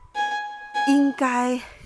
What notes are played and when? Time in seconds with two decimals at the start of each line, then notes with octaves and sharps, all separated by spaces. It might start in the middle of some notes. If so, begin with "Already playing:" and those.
0.16 G#5
0.75 G#5